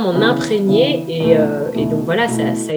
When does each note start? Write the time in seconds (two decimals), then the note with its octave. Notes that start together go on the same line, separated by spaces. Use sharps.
0.13 C#3 E3 B3
0.67 C#3 E3 B3
1.20 E2 B2 A3
1.75 E2 B2 A3
2.28 B2 A3 E4